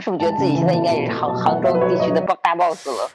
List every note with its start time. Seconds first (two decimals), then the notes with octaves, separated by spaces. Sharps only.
0.20 G#3 A5
0.38 C#3
0.55 E3
0.74 B2 A5
0.91 B2
1.09 B2
1.28 F#3 A5
1.45 B2 F#5
1.64 F#3 E5
1.75 B4
1.81 F#3 C#5
1.99 F#3 D#5